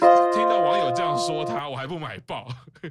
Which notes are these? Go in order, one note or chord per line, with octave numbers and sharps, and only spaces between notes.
F4 C5 D#5